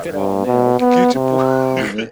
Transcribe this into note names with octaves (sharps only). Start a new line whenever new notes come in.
G2
B2
B3
C3